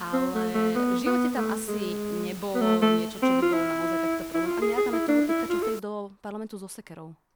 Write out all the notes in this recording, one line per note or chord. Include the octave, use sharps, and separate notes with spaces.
C4
A3
A3
B3
B3
A3
G#3
B3
A3
A3
C4
F4
E4
E4
F4
G#4
G#4
E4
D4
E4
F4
A4